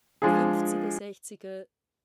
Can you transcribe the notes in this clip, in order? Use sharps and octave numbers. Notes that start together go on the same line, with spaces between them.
F3 G#3 D4 G#4